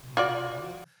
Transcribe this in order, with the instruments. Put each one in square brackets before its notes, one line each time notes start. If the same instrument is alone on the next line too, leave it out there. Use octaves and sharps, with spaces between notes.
[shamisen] F4 F#4 D5